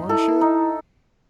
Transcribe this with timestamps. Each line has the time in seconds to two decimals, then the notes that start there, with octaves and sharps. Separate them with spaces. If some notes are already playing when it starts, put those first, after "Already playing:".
Already playing: D#4
0.09 E4 A4
0.41 D#4